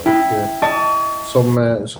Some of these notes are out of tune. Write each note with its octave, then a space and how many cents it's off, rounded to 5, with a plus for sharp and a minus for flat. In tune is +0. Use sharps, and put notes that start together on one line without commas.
E4 +0 G5 +0
D#5 +0 A5 +10 C#6 +40